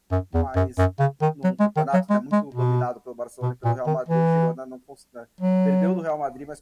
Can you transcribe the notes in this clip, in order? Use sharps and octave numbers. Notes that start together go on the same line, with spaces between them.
F#2
E2
F#2
F#2
C#3
D#3
F#3
G#3
D#3
F#3
G#3
G#3
B2
B2
A#2
D#3
E3
F#3